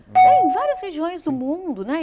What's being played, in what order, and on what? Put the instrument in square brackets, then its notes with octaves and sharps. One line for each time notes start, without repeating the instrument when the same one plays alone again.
[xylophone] F#5